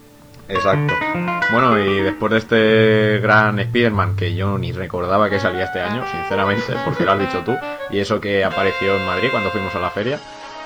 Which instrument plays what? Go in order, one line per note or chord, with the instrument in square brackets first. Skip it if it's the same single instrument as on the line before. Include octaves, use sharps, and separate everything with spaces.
[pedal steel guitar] C#5
D3
B4
D#4
F3
F4
B4
E6
G#4
G4
D#4
[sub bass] A#2
G2
B2
[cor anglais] C#4
F#5
G#3
G4
A#4
B4
C#4
B4
C4
F#5
D4
C#5
[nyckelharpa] C5 F5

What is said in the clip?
Exacto. Bueno, y después de este gran Spider-Man que yo ni recordaba que salía este año, sinceramente, porque lo has dicho tú, y eso que apareció en Madrid cuando fuimos a la feria,